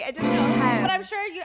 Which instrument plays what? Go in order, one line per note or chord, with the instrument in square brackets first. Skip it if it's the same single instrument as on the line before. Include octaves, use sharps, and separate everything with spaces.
[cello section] C3 A3 A#3 D4 F4 B4